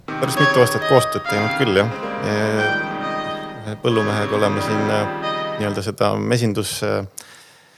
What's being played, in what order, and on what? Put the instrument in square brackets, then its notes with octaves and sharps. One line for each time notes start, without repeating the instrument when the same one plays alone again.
[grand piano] C3 D#3
C#3
[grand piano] C3 [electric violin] C#5
[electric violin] D#5
[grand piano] C#3 [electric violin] F5
[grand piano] C3 D#3
C#3
C#3
C3
C#3
G#3 C4
G3 A#3
F3 G#3
[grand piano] F3 G#3 [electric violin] G5
[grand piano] D#3 G3
C#3 F3
C3 D#3
[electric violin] D#5
[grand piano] C#3 [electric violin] C#5
[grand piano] C3
C3
C#3
C3
C#3 F3
D#3 G3
C3 D#3
G3
C#3 F3
[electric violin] D#5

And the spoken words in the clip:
päris mitu aastat koostööd teinud küll jah. ühe põllumehega oleme siin nii-öelda seda mesindus